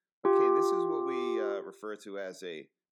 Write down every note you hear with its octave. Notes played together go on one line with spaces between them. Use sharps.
F4 G4